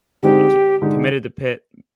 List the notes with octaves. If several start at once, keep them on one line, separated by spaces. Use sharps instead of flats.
D3 G#3 C4 D#4 G4
D3 G#3 D#4